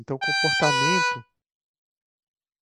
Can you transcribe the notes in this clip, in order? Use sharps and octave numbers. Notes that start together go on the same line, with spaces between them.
G5
B4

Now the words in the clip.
Então, comportamento.